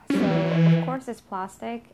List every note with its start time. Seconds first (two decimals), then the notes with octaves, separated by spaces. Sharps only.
0.10 C#4
0.15 G3
0.20 B3
0.25 E3